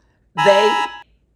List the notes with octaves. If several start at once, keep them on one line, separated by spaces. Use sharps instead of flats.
G#5 A#5 B5 E6